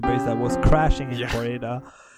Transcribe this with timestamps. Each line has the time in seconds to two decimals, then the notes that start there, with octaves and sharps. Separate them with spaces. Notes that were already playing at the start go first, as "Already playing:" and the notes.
0.03 C#3 G4
0.45 F3 C4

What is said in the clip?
base that was crashing in Yeah. Core Data,